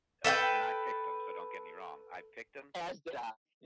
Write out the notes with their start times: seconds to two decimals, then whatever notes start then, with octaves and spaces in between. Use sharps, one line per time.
0.24 A4 B4 F5 G5